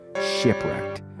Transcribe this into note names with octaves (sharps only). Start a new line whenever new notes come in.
G3 C#5